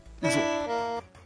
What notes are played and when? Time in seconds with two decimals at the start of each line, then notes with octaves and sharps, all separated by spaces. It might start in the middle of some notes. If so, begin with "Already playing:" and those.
0.23 D4 E4
0.67 A#3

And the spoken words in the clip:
くぞ。